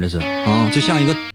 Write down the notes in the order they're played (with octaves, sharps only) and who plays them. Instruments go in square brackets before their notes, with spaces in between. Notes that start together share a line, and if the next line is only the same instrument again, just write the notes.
[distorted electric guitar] B3 [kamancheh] C#4
[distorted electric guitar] C4
[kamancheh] D4
[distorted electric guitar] B3
[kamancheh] D#4
[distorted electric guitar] C4
A#3